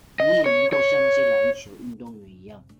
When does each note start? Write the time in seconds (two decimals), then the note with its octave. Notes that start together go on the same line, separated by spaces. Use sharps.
0.20 D#5
0.46 C#5
0.73 C#5